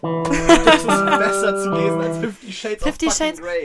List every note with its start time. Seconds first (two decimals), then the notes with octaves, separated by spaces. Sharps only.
0.04 E3
0.88 G3
1.73 E3